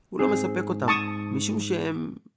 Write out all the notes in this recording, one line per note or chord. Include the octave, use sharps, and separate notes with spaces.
G#2 C4 G#4
A5 C#6 D#6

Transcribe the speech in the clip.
הוא לא מספק אותם, משום שהם